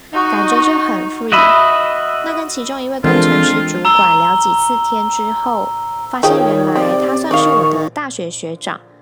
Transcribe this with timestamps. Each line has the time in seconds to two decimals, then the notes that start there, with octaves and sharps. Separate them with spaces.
0.13 D#4 F#4
1.32 F#4 D#5 E5 B5
3.04 E3 F3 G#3 C4 D4 F4 A4 A#4
3.85 A#5 E6 G7
6.23 D#3 F3 G#4 C#5 G5
6.76 C3 C4 D5
7.31 D#3 D5 F5 C#6